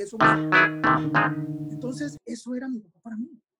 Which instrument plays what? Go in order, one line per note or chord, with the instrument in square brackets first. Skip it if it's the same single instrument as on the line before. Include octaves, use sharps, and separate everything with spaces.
[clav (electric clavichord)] C3 F3 A3 [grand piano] D#3
[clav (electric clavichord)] F#3 B3 E4 G#4
[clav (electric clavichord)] C3 E3 A3 [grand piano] D#3
[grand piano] D#3
D3
[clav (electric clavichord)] A#2 F3 G#3 C4 D#4 [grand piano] D#3